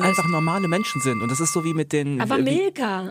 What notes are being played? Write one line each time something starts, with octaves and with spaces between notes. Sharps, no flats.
D6 C7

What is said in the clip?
es einfach normale Menschen sind und das ist so wie mit den Aber wie, Milka.